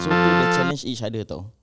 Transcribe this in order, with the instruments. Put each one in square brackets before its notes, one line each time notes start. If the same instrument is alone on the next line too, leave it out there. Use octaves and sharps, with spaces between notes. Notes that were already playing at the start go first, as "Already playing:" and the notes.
Already playing: [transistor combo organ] F2
F3 A4